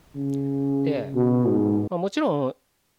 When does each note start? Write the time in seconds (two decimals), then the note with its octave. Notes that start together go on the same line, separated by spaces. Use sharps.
0.15 C#3
1.15 B2
1.48 G#2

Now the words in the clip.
で、まあ、もちろん